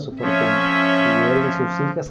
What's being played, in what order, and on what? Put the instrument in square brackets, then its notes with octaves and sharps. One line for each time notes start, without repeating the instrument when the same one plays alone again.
[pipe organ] F3 [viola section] C#4 C#5 E5